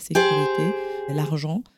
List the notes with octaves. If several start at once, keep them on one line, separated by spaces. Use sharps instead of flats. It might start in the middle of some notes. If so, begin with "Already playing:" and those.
G4 G#4 C5